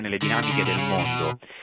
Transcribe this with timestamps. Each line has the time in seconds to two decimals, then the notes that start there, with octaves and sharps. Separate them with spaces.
0.23 D3
0.43 D3
0.51 C#3
0.66 B2
0.77 C#3
0.99 C#3
1.05 B2